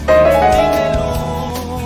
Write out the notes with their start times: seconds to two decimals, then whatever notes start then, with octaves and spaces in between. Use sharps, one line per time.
0.08 D#3 C5 D#5
0.25 C#5 E5
0.34 G#5
0.42 G#3 D#5 F#5
0.58 E5 G#5
0.75 D#2
1.08 D#2